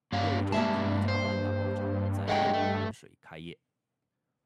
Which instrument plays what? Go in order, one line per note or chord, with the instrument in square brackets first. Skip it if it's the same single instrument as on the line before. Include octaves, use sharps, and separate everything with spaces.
[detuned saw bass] G2 [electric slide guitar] A#3 C#4 F5
[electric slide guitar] G#3 D4 [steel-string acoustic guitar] A#3 E5 A5
[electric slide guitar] C5
[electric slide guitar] F#3 G#3 A3 [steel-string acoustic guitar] D#5 F#5 G5
[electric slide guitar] A3